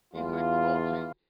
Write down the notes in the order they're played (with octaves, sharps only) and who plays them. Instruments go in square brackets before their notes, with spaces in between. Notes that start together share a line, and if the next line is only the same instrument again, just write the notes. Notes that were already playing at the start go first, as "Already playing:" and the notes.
[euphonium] E2 [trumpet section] F4